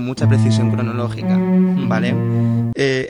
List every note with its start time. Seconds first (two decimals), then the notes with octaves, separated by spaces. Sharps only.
0.19 A2
1.22 F#3
2.06 A#2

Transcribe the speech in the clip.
mucha precisión cronológica, ¿vale? Eh,